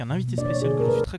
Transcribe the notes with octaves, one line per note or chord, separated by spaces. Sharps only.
B2
A#3
D5
F3 C#5
D3 G#4
A4
A3 A#4
B4